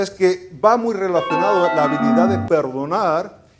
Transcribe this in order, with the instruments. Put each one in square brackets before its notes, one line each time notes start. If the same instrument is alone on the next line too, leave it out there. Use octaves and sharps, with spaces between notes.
[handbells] C5 C#6
[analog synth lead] C4 [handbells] A5 F6
[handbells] E5
[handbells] C4 [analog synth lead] D#6
[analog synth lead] A#3
G2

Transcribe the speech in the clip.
es que va muy relacionado la habilidad de perdonar